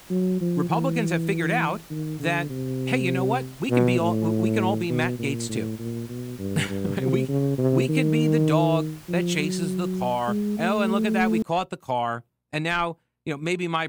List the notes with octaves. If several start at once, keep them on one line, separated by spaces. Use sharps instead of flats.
F#3
F3
E3
D#3
D3
C3
B2
A2
B2
A#2
A2
A#2
B2
G2
G2
C3
C#3
C3
D#3
F3
F#3
G#3
A3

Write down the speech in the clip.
Republicans have figured out that hey, you know what? We can be all we can all be Matt Gaetz too. we we can be the dog that chases the car. Oh, and look at that, we caught the car, and now you know maybe my